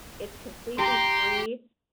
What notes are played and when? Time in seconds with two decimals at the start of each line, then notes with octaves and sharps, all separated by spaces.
0.79 G4 A#5 C6